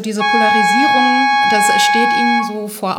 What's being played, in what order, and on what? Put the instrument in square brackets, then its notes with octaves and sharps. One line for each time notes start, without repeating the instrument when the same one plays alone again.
[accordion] G#5 C#6